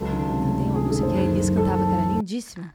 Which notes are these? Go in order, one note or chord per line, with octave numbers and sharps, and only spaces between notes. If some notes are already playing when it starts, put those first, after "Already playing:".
Already playing: C#2 F#3 A4
D#3
C3
A3
C#2
G#4
D#3
A4
F#1 C5
D#3
F#2
A4